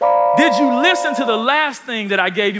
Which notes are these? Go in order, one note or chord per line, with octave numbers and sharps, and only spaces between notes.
C5 D5 F5 A#5 B5 D6